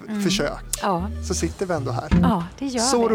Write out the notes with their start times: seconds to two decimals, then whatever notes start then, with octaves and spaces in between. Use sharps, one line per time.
0.33 D#1
1.00 D#2
1.77 A#2
2.11 C2 F#2 F3